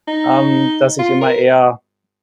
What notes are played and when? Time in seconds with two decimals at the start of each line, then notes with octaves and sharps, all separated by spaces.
0.08 D#4
0.99 F4
1.21 A#4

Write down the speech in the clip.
ähm, dass ich immer eher